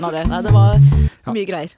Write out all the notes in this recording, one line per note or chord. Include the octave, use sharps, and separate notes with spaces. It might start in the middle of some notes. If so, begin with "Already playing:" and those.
A#3
A2
C#3
D2